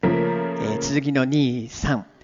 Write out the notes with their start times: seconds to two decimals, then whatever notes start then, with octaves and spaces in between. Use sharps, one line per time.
0.03 C#3 F3 A3 A#3 A#4 B6